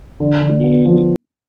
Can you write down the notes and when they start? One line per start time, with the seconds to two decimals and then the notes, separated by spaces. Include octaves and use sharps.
0.20 D3
0.41 D3
0.64 B3
0.85 F3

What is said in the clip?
хүний